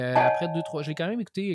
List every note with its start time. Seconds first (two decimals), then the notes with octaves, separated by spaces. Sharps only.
0.15 C#5 D#5 F#5 G#5 A5